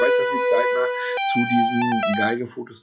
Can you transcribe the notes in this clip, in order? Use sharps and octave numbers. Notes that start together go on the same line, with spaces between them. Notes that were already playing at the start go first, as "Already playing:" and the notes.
Already playing: B4
G5
A5
G5
E5
G5